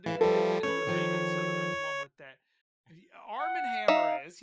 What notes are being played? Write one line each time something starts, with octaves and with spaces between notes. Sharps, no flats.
E3 B4 E5 F5
F3 G3 A4
C#4 B4 C#5
D#3 F3
F#5
D#4 E5 F5